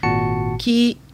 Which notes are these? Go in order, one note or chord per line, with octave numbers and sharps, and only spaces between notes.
G#1 A#2 F#4 A5 C#7